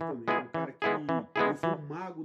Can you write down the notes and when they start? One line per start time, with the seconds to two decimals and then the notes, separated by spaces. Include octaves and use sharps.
0.01 E3
0.28 G#3 B3 E4 G#4
0.54 E3
0.82 G#3 B3 E4 G#4
1.09 E3
1.36 G#3 B3 E4 G#4
1.63 E3